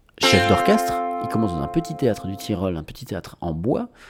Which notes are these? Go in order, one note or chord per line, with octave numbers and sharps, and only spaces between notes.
C4 F4 A4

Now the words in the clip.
chef d'orchestre, il commence dans un petit théâtre du Tyrol, un petit théâtre en bois,